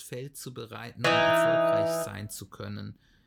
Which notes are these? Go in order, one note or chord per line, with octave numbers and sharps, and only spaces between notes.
E3 D#4